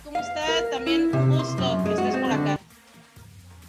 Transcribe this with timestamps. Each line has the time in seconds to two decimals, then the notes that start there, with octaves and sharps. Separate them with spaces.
0.15 F5
0.48 A#4
0.87 E4
1.13 C3
1.39 C6
1.58 F#2
1.86 G#3
1.98 F#4
2.14 C4
2.31 D3